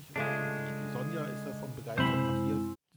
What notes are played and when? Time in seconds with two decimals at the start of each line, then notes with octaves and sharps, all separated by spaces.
0.16 C#3 G#3 A3 D4 F4
1.98 F#2 C3 G#3 C4 E4 C5 B5